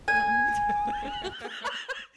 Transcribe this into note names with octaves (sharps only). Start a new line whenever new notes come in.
G#5